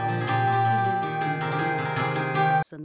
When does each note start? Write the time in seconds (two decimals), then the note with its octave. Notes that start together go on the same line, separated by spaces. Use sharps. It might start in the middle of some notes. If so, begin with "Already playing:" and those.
Already playing: A#2 G4
0.08 F3
0.21 G#4
0.27 A#2 G4
0.47 A#2
0.53 G4
0.65 A#2
0.78 G4
0.84 A#2
1.02 D#3 G4
1.21 D#3 G#4
1.41 C3 A#4
1.52 G4
1.59 D#3 G#4
1.78 C3
1.85 A#4
1.96 C3 G#4
2.15 D#3 G#4
2.34 D#3 G4